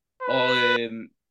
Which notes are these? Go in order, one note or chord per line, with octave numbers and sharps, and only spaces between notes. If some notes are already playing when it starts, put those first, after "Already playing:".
B4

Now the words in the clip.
Og øh,